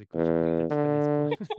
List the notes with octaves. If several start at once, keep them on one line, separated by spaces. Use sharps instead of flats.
E2
D3